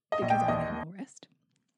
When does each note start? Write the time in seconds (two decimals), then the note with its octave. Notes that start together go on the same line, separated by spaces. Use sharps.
0.12 D#5
0.22 A#1
0.30 G5
0.48 D#2 D#5